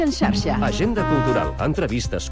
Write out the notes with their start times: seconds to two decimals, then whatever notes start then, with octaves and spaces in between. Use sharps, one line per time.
0.22 G2 G3 G#3
0.98 B2 D#4 E4